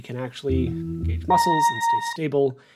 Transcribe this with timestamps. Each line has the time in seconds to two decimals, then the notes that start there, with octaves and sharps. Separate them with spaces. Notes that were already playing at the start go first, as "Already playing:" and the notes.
0.49 E2
1.30 A#5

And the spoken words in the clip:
can actually engage muscles and stay stable